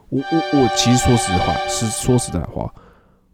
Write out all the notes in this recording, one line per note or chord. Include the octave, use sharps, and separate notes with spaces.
F#4 D5 G5